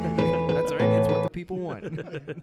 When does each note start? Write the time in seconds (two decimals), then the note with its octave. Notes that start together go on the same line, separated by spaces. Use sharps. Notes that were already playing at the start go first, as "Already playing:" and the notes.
Already playing: E2 E3 A3
0.19 B4
0.49 B4
0.79 A2 E3 B3 B4
1.09 B4